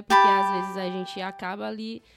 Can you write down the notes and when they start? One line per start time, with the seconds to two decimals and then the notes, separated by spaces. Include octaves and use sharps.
0.10 G4 A5 B5